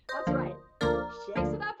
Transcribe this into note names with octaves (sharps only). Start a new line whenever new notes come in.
C5 D#5
D2 D3 F3 A#3 D4
D2 D3 F3 A#3 D4 A#4 D5
D2 D3 F3 A#3 D4